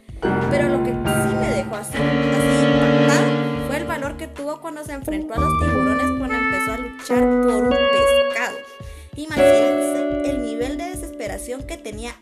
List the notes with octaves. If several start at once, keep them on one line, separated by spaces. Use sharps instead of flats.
F1 G3 F#4 A#4 F#6
C#2 A#2
C#2 A2 D#4 G4 F6 F7
D3 A#3 C#4
D#4
D#2 D6
E2 D5
C4
A4
B3
C#5
D4 F#4 C#5 E5